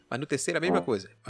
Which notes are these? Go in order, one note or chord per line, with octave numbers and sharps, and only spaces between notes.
F2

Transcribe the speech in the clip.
Mas no terceiro é a mesma coisa.